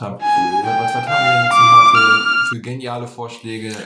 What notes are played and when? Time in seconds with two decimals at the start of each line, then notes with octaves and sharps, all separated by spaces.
0.23 G#5
0.67 G5
1.10 F5
1.53 D6
1.97 F6